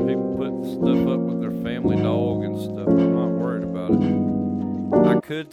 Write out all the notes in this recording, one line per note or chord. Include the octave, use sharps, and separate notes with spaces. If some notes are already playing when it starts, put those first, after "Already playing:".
Already playing: B2 G3 C4 F4 A#4
F3 A#3 C#4
G#2 D#3 F#3
F3 A3 C#4
G2 D#3 G#3 B3 E4
D#3 F#3 A#3 D4 G4